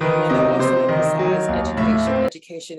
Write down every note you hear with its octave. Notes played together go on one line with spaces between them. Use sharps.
D#3 B4
C3 D#5
C3 C5
D#3 D#5
F#3
D#2
A2 E5
C4